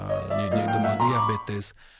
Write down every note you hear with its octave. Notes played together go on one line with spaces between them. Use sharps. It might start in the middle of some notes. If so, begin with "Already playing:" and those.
C#5 D#5
D5 E5
A2 F3 A#3 D#5 F5
F5 G5
E5 F#5
A#5 C6
D6
B5 C#6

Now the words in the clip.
nie, niekto má diabetes